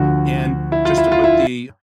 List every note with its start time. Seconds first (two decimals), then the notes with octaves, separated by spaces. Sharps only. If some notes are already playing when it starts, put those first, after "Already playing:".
Already playing: D2 D3 F3 F#4
0.72 E4
0.85 F4
0.98 E4
1.12 F4
1.24 E4